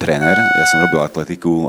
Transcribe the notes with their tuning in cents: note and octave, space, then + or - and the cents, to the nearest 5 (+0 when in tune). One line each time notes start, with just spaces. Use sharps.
F#5 -5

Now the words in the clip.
tréner. Ja som robil atletiku